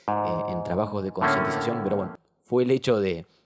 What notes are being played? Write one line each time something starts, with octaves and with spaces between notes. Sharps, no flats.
G#2
A2 D3 A3 A#3 C#4